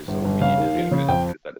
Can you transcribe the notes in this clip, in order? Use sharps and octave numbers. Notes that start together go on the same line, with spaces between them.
G1
G1
C#3 F5
D#2
F3
C#3
F2 G5